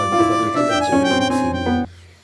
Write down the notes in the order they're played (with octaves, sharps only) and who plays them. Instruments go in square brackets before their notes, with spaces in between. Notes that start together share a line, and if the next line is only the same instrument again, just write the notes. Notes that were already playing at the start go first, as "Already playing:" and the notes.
Already playing: [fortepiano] F4 [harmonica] D5
[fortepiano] F4
E4
[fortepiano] D4 [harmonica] E5
[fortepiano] D4 [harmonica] G5
[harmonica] G#5
[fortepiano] C#4
[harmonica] G5
[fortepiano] C4
[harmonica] G5
[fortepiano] C4 [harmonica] G#5
[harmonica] G5
[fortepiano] B3